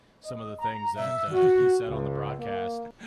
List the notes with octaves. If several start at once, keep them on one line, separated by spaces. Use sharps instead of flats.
D#5
A#5
E5
F#4
C#2
A#3